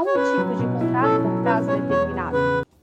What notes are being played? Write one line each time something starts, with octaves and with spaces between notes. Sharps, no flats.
C#5
C#4 B4
F#3
B2
E4
C#4 A4
F#3
C#4 B4
C#4 C#5
E2 C#5
B3
C#3 B4